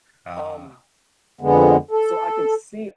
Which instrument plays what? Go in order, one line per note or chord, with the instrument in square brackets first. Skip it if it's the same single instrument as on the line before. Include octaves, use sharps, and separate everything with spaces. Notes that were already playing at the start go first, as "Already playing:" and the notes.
[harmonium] F2 D3 G#3 B3
A4